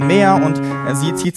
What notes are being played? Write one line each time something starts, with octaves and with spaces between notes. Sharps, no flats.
C#3
C#3
C#4
F#3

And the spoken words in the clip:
mehr und äh, sie zieht